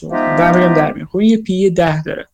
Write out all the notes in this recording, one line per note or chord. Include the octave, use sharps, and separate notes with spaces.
F3 G#3 B3 D#4 G4 E5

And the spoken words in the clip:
10 میلیون در میاره. خب یه P/E 10 داره.